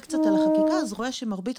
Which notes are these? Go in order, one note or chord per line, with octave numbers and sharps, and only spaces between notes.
D#4